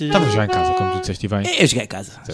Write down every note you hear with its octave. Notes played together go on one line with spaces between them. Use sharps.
G#4
F#4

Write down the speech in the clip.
Estava a jogar em casa, como tu disseste bem. É, eu joguei em casa.